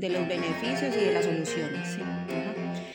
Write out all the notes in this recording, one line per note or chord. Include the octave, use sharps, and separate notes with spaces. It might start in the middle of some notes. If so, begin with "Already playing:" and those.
C3 F3
C4
F2 C#4
D#4
C3 F3 F4
G4
A#2 G#4
G4
G#4
F3
A#2 C5
F3
F2
C3 F3
F2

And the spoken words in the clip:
De los beneficios y de las soluciones. Sí. Ajá.